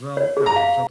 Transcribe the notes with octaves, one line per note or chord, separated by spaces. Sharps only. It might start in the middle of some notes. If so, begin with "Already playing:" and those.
C#5
G#4
A#5
F5